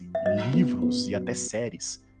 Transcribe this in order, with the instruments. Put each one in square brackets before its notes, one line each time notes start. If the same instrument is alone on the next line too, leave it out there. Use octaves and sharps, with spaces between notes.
[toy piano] E5
[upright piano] F#3 [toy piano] D#5
[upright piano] B3
B3
F#3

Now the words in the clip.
e livros e até séries.